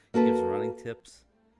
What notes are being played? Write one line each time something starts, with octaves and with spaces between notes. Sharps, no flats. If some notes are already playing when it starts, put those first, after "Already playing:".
A#3 F#4 A4 B4